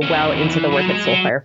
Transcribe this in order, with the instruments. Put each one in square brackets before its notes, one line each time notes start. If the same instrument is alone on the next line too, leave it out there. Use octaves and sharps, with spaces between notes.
[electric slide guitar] E2 D#3 C#4
E3
F#3
G#3
F#3